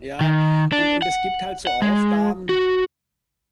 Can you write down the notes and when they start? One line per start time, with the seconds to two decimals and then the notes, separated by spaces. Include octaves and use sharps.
0.21 D#3
0.72 D4
1.02 F#5
1.67 F#5
1.82 G#3
2.49 F#4